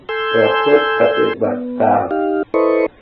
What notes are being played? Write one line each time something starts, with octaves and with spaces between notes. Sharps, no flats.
A4 G#5 C6 E6 G6
B3
D#4 G4 F5
E4 A4 B4 C5 D#5 C#6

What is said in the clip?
ประพฤติปฏิบัติตาม